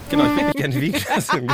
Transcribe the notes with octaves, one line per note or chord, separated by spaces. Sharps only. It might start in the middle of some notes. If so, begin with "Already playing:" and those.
D4